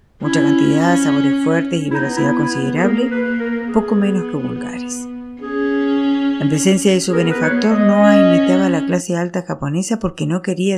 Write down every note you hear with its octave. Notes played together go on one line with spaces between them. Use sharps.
C#4 E4
E4
B3 D#4
E4
B3 E4
G#4
A#3 A#4
B4
A#4
B3 G#4
C#4 G#4
G#4
B3 A#4
B4
B3 C#5
G#3 D#5
C#4